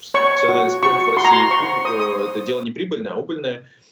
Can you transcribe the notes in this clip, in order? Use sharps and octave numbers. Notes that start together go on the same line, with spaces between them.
C#5 C#6
F#4
F#4 C#6
F#4 C6
A#5
C6
C5 C#6
C5 D#6
D#6
C5